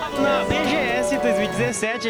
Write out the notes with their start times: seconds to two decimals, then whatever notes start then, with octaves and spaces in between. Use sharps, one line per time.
0.16 G3 B3
0.64 F#3 A3
0.88 E3 G3
1.13 D3 F#3
1.37 E3
1.45 F#3
1.52 C3 E3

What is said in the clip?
na BGS 2017.